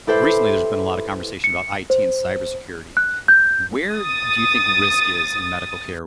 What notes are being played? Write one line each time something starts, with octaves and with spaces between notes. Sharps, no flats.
E4 G4 A4 B4 C5 E5
C#7
C5
F#6
G6
D#6 A6